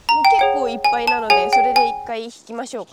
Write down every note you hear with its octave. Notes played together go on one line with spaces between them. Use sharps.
A#5
G5
G#4 C#5 F#5 G5
G#5
A5
G#4 C#5 F#5 G#5
G5
G#5